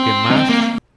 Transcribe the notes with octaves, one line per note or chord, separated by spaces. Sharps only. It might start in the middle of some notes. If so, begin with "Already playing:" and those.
Already playing: C4
D#4
C4
A#3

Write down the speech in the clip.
que más